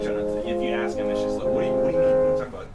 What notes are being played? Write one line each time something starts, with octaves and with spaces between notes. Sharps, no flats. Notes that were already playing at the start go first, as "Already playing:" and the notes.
Already playing: F3 G#3 D#4 G#4 C5
G#3 F4 C5
G#3 C4 D#4 C5
C3 G#3 C4 F4 C5
D#3 C4 G#4 C5